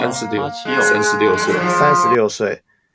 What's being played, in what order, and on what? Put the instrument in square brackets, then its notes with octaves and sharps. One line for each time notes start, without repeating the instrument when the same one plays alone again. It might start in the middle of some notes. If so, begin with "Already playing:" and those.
Already playing: [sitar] A#3
G#3
A3
G#3
G3
F#3
F3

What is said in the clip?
三十六，八七哦，三十六岁，三十六岁，